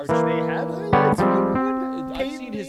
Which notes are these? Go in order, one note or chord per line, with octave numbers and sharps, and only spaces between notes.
E3 A#3
D3 G3 B3 G4 C#5 F#5
F3 G3 G#3 C4
C4